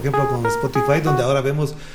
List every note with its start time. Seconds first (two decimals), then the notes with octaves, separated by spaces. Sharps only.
0.14 G#4
0.45 A#4
0.75 G#4
1.07 F#4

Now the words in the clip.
ejemplo, con Spotify, donde ahora vemos